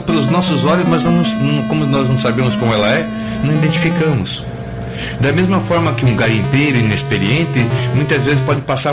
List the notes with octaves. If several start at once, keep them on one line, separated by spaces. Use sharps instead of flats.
A3
F#3
F3
F#3
B3
A#3
A3
A3
G#3
A3
E3
F3
E3
F3
E3
F3
E3
A2
A2
A#2
B2
C3
C#3
A#2
C3
B2
C3
C#3
C3
A#2